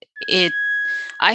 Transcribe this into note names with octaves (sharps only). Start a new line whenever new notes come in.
G#6